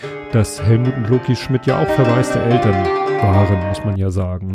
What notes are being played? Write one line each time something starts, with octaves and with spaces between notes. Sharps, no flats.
D3 G#4
G#3
D3
C3
F3
C3
G3 G4
D#4
G3
C4
D4
C3
C4
D3 F4
G4
F4
F3
G4
F4
D3 G4
F4
G#3 D#4
B2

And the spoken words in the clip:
dass Helmut und Loki Schmidt ja auch verwaiste Eltern waren, muss man ja sagen.